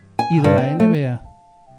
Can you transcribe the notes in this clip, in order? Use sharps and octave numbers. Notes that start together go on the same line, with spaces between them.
G#5
G2
C4
A3